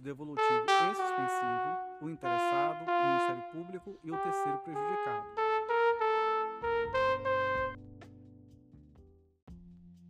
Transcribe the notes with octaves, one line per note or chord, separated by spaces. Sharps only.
A4
G4
F#4
F4
F4
G4
G#4
A4
A#4
A4
A#4
C5
C5